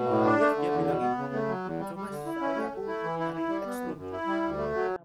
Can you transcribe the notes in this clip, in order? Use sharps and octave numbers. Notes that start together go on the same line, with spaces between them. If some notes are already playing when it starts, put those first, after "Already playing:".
Already playing: B2
A2
D4
A3
D3
E2
B2
B3
C#3
A3
F#3
E2
G3
G3
D3
E4
C#4
A3
A3
E4
E3
E4
E4
G3
B3
F#2
F#2
E4
G3
D2
A3
F#3